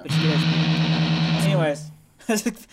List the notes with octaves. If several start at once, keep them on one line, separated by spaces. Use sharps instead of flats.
E2 D#3